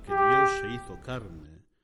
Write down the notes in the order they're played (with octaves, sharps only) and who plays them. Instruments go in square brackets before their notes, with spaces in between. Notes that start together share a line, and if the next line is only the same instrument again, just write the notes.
[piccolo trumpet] G4